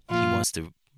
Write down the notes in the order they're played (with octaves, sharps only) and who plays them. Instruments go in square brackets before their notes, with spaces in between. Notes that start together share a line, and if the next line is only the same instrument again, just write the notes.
[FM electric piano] A#2 F3 A#3 [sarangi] F4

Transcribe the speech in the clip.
He wants to